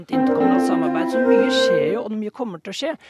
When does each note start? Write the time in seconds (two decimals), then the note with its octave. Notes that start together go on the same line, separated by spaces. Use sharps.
0.13 C4 C5
0.26 D4 A#4
0.40 C4 A4
0.54 F4
0.69 E4
0.83 F4
0.97 E4
1.11 C5
1.23 C4 A#4
1.36 C4 C5
1.53 A#3
1.67 A#3
1.81 D4